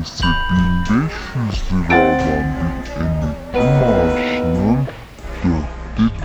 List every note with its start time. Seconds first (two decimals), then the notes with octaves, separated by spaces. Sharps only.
0.22 B5 G6 F#7
1.90 C4 F#5 A6 D7
3.54 D#2 A2 B3 B4 D#5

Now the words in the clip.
ise 1500 lira alan bir emekli maaşının dörtte